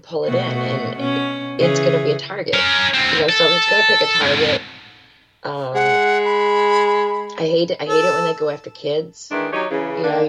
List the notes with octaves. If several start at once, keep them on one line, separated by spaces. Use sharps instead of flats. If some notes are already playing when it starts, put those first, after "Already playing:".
B2 A3 F#4
B2 C#4
C#3 E3 G#4
C#4 A#4
D2 C4
A4
F2 G#2
G#3 F#5
B5
A4
D#3 E3 G#3 D4
F#3 D#4 G4 C#5
C#3 E3
D3 A#3